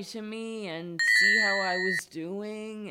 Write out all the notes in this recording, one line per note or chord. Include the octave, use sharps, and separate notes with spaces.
A#6
B6
A6
A#6